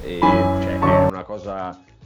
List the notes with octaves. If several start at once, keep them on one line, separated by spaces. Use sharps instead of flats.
F#2 E3 G#5 B5
F#2 D3 F#3 A5 C#6